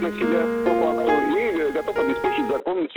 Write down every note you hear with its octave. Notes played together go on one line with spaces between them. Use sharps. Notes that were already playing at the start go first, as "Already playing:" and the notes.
Already playing: G#3
A#3
F4
G#4
A#4
G#4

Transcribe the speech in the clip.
на себя по факту и готов обеспечить законность